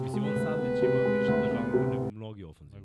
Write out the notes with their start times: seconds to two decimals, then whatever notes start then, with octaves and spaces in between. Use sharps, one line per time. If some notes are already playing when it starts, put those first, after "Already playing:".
Already playing: C3
0.14 G#3
0.24 B4
0.36 D2
0.59 B3
0.82 C3
1.05 G#3
1.28 D2
1.51 B3
1.74 C3